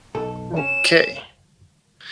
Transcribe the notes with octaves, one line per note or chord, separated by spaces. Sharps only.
B1 A4
C#4 E7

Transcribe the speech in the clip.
Ok.